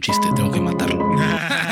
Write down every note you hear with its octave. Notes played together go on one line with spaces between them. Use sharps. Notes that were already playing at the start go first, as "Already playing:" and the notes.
G#3 B5
C#3
F3
F2
G#3 B5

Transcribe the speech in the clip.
chiste, tengo que matarlo.